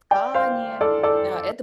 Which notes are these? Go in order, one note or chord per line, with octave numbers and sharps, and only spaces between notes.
D5 G5
C5 F5
A4 D5
A4 D5